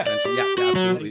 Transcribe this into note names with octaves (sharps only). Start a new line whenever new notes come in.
D5
G4
F#4
F#3